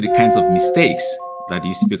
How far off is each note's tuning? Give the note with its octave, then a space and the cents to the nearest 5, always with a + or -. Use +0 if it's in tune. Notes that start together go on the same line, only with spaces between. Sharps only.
F#4 +0 F5 +0
C5 +0 F#5 -40
F5 +20 C6 +45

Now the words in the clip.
the kinds of mistakes that the UCP